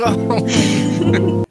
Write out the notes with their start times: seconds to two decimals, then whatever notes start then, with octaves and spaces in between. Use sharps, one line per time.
0.05 A2 F3 A3 C4 F4
0.55 A2 E3 G3 B3 D4
1.05 G#2 F3 A#3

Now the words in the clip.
Oh.